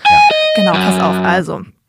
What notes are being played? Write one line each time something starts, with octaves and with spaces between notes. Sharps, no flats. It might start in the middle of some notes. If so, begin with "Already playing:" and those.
G#5
D#5
F#2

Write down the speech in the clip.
Ja. Genau, pass auf. Also,